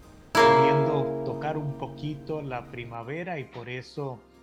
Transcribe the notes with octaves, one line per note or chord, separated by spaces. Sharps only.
C#3 A#3 E4